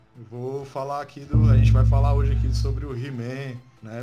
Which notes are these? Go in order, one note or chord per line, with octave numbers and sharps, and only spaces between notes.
B1 A2